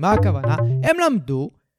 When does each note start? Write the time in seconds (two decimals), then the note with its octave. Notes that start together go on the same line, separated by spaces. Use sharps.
0.11 F2
0.17 G2
0.44 A#2
0.58 A#2
0.70 C3